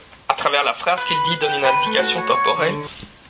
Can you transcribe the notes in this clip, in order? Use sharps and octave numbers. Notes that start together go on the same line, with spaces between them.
B4
G5
B4
A3
F#4
C#5
D3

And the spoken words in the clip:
à travers la phrase qu'il dit donne une indication temporelle.